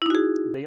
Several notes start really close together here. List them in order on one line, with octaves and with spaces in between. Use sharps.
E4 D#4 F#4 G#4